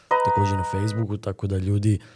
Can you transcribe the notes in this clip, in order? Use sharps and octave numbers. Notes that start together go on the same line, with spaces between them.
B4 D#5 A#5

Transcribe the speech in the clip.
takođe na Facebooku, tako da ljudi